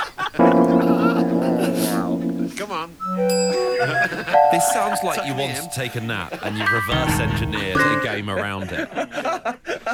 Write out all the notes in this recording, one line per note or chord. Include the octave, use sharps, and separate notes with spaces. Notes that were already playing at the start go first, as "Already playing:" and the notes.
F3 A#3 B3 C#4 E4
F#3 E6
B4 G5
F#4
C3 F#6
F5 G#6
D5 F5 F#5 A5
D6 G6 B6
C2 D#3 G7
D#1 C2 G#2 D#4
D3 C#4 C5 D6 F#6 A#6